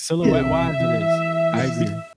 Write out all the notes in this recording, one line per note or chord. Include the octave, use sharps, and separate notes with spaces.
B1 C3 C4 E5
E3